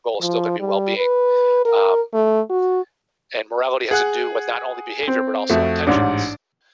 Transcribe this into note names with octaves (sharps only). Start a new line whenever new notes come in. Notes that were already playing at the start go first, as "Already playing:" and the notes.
F3
G3
B4
A#4
A3
F#4
G#4 F#5 F#6
C4
F2 A3 F#4
A1 G#2 D4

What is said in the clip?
goal is still going to be well-being. Um, and morality has to do with not only behavior but also intentions.